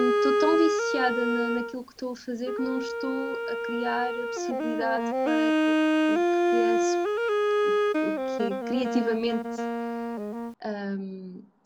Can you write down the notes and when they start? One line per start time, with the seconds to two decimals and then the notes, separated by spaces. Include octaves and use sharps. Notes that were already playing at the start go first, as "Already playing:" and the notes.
Already playing: G#4
0.79 A#4
2.47 G#4
2.58 A#4
4.38 F4
4.51 C4
4.60 D#4
4.82 C4
4.97 A#3
5.12 C4
5.27 D#4
6.16 F4
7.06 G#4
7.18 A#4
7.29 G#4
7.94 D#4
8.17 C4
8.39 A#3
8.50 C4
8.62 A#3
8.74 C4
8.84 A#3
9.29 A#3
9.44 A#3
9.58 A#3
10.18 G#3
10.33 A#3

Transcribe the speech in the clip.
estou tão viciada na, naquilo que estou a fazer que não estou a criar a possibilidade para o que é o que criativamente um,